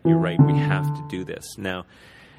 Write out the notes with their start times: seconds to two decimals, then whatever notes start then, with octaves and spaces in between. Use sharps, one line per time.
0.05 E3
0.39 D3